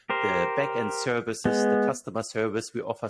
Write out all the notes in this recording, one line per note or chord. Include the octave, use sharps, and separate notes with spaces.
G4 A#4 C5
G#3 B3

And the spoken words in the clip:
the back end services the customer service we offer.